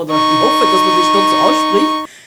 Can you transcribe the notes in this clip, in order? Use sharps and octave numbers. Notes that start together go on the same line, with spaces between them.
D#4 C#6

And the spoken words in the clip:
oder ich hoffe, dass man die Stadt so ausspricht,